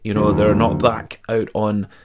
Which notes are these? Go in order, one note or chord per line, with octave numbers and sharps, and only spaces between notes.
F#1 D#2 D3 F#3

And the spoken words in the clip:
You know, they're not back out on